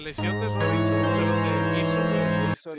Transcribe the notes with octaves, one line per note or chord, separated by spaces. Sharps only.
G#2 A#5
E3 C#5
G#2 C5